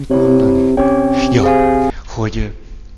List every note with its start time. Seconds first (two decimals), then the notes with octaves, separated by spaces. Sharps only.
0.10 C3 E4 G4 C#5
0.77 C3 C#4 G4 C#5 G5
1.43 G#4 C5 F5 G#5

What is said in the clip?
itt mondani? Ja, hogy